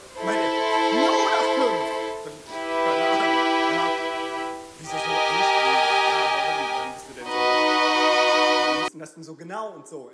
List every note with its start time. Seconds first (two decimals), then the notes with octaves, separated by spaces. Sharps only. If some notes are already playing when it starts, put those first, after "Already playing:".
0.15 E4 A4 C5
2.51 E4 G4 B4 E5
4.88 G4 A#4 D#5 G#5
7.23 D#4 F#4 B4 D#5